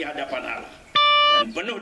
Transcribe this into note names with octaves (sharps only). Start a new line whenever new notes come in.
D5